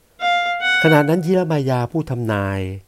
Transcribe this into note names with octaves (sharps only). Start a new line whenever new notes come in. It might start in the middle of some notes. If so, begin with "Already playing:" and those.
F5
F#5